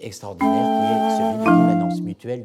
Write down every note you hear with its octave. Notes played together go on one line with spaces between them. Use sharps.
A3 C#4 G5
F3 D4 E4 F5